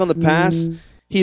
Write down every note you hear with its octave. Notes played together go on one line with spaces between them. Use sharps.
E3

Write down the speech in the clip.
on the past, he